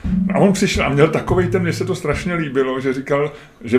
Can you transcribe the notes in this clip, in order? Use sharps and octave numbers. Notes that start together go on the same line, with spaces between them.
F#3 G#3
A3
A2
A3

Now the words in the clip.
A on přišel a měl takový ten, mně se to strašně líbilo, že říkal, že